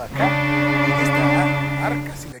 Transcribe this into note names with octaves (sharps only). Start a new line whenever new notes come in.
C#3 D4